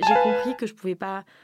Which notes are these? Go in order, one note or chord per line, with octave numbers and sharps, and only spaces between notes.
B4 F5 G#5 A5